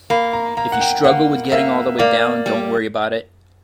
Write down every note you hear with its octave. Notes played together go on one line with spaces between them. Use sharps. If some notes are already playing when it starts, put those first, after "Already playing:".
A#3 B5
A#5
A#3 A#5
F#5
G5
A#3 F#5
A#3 E5
A#3 D5
G3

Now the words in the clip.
If you struggle with getting all the way down, don't worry about it.